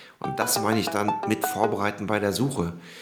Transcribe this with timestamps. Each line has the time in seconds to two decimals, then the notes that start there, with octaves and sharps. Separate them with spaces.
0.24 G4
0.42 B4
0.56 G3
0.72 F4
0.87 E3
1.08 A5
1.23 G3
1.44 F#5
1.63 G#3